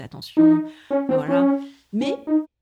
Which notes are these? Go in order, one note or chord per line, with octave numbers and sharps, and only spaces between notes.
D#4
C#4
C4
C#4
C#4
D#4